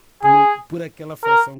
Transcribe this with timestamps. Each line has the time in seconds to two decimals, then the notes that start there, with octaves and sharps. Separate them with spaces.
0.22 G#4
1.23 A#4